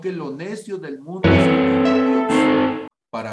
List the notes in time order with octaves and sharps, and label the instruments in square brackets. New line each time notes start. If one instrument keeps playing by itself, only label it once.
[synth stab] F#2 E3 [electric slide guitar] C4 B4 C#5 [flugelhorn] A4
[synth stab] E5
[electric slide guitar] C4 D#4 C5